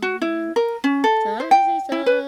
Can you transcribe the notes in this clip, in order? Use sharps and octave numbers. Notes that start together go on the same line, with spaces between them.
F#4
E4
A#4
C#4
A4
C5
G5
E4
B4